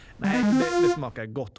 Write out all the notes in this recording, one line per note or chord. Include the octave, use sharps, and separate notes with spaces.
G3
B3
G#3
C4
F4